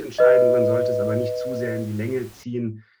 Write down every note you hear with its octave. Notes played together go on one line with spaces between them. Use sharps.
B4 D#5